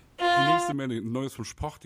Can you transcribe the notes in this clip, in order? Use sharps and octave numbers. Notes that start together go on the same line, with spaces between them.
F4